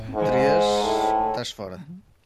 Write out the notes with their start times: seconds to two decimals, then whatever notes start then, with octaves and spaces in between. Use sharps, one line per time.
0.15 G#2
0.83 A2